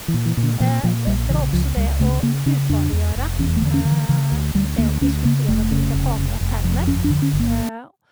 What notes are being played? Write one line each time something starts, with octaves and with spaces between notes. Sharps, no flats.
E3
A#2
E3
A#2
D3
A#2 E3
A#2 F3
A#1 G3
C#3 E3
C#2 F3
C#2 G3
C#3 A3
C#3 A#3
C#3 C#4
E2 D4
E2
F1
E2 C#4
A3
D3
C#4
D3
E3
C#3 E3
D2
D2 G3
D2 A#3
D2 C#4
C#3 A#3
F1 A3
C#3
F1
F1
F1
F2
G1 C#4
D4
D3
C#4
G1
A#3